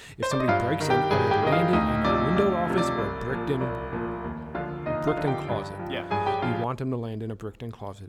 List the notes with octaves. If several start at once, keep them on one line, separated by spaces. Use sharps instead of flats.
C5
D5
D#5
G2 F4 F5
D#3
G4 G5
G2 G#4 G#5
G4 G5
D#3 D#5
F4 F5
D2 D#4 D#5
C3 F3 D5
D2 D5
C3 F3
D5
C2
A#2 F3
C2
A#2 F3
D#2
D3 F3 F4 F5
D#2 D#4 D#5
F4 F5
D3 F3
G4 G5
G2
F3
G2 G#4 G#5
G4 G5
F3 F4 F5